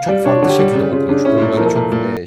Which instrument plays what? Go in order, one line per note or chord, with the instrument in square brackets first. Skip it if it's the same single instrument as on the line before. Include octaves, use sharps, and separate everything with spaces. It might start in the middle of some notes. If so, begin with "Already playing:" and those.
Already playing: [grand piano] F5
[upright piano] G3 [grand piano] D5
[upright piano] D4 [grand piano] C#5
[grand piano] F4
[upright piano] D3
[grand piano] G4
[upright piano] G3
C#3
[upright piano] C#3 [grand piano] F4
[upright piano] C#3 [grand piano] D4
[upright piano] C#4 [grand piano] E4
[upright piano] A#2 [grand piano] F4
[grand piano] A4
[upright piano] F3 [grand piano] A#4
[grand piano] A4
[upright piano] A#2
A#2